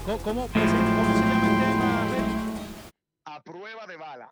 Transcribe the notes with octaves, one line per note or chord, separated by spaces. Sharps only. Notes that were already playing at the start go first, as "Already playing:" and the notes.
A2 F3 F#3 G#3 A3 E4 G5 C6